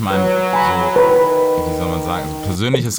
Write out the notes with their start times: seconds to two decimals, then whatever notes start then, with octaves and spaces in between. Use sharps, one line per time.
0.10 F#3 B4
0.53 G#5 B5
0.96 D#3 B4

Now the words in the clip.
meine, so, wie soll man sagen, also Persönliches